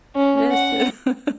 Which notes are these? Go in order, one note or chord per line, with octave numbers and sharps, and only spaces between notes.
C#4
F#5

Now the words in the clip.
læse.